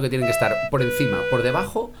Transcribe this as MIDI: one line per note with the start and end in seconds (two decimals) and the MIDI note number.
0.21 0.66 76
0.78 1.64 71